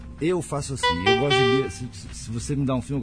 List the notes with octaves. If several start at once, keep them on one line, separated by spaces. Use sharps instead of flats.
B4
G4
G4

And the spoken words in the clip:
Eu faço assim, eu gosto de ler, se, se- você me dá um filme, eu